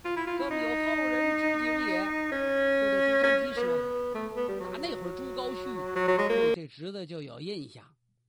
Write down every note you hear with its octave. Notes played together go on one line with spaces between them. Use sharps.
F4
E4
F4
E4
D#4
C#4
C#4
B3
A3
B3
G3
F#3
F#3
F#3
G#3
A#3